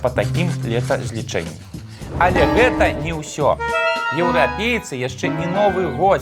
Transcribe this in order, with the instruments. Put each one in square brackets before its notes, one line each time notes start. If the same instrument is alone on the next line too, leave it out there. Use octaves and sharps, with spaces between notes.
[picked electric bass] C3
[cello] D3 [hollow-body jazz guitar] D4 G#4 A4 [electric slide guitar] D#4 [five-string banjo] B4 D5 G#5
[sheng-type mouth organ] A#4
E5
F6
A#5
B3
G#5
[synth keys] D#3 E4 [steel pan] C#4
[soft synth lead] A#3 [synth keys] F#4 C5 [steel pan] G5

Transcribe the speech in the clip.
па такім летазлічэнні. Але гэта не ўсё. Еўрапейцы яшчэ і новы год